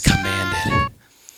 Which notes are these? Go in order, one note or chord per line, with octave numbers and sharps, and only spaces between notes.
G5
F4
A5
C#5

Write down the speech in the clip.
commanded.